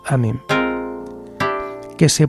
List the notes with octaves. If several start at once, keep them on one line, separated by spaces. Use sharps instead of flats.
G#3 C4 F4 A#4
D4 E4 G4